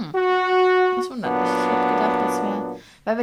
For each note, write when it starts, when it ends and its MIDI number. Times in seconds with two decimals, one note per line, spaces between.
0.16 1.05 66
1.25 2.76 46
1.25 2.76 54
1.25 2.76 59
1.25 2.76 62